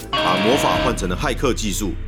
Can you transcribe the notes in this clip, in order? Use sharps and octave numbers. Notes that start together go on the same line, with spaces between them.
C#3 D#4